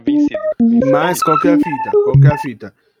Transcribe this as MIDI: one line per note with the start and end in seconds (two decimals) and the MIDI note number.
0.07 0.27 62
0.34 0.52 75
0.60 0.80 58
0.82 1.02 72
1.03 1.14 82
1.22 1.43 88
1.44 1.62 62
1.63 1.92 81
1.93 2.10 68
2.14 2.29 49
2.31 2.46 81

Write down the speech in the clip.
vencido. vencido Mas qual que é a fita? Qual que é a fita?